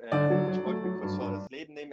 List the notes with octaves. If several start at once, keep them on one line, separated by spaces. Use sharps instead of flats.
D3 D5
F#3
F#3
A3
F#3
G2
G2